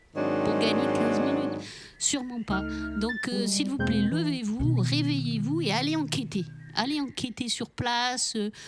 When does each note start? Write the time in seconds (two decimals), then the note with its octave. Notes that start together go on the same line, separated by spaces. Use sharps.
0.16 G#2 D#3 F#3 C4 D4
2.49 C#2 A3 D#4 F6
3.09 A6
3.32 G3 G#3
3.79 E2 B2 G#3 A#3 C4 G6
4.12 E3
4.59 B2 D#3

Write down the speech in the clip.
pour gagner 15 minutes. Sûrement pas. Donc, euh, s'il vous plaît, levez-vous, réveillez-vous et allez enquêter. Allez enquêter sur place, euh,